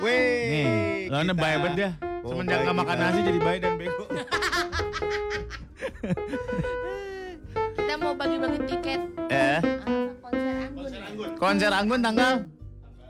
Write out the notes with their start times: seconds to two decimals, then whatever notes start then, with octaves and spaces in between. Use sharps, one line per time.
0.11 E4
0.17 D4
0.64 E4
1.56 F4
2.02 F4
2.48 G#4
2.57 A4
2.67 G#4
2.98 E4
3.12 F4
3.27 G#4
3.41 A4
3.63 A4
3.86 B4
4.10 B4
4.33 G#4
4.56 F4
4.79 G#4
5.02 G#4
6.17 G#4
6.33 B4
6.48 B4
6.64 B4
7.56 A4
7.78 G#4
8.01 F4
8.25 E4
8.39 E4
8.48 D4
8.60 C4
8.71 F4
8.83 E4
8.94 F4
9.17 E4
9.32 E4
9.41 D4
9.63 C4
9.87 B3
10.33 C4
11.25 E4
11.48 D4
12.17 C4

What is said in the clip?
Weh. Nih, Lona kita baik banget dia. mau Semenjak nggak makan nasi jadi baik dan bego. Kita mau bagi-bagi tiket eh, apa konser Anggun. ya? konser Anggun tanggal